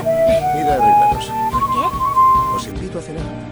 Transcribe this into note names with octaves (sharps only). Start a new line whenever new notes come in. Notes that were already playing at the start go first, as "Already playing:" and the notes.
E5
F#5
G#5
A5
C6
C#6
C6
C#6
C6
C#6
C6
C#6
C6